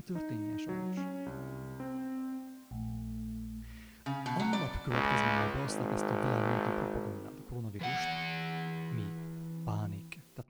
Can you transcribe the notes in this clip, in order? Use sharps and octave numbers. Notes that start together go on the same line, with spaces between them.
D#4
F#3
C#4
C2
C4
A#1 A3
C#3
B2
F#3
D5
C#2
G#1
E3 F#5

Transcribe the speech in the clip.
történjen sajnos. Annak következménye, hogy behozták ezt a világméretű propagandát, a koronavírust, mi? Pánik. Tehát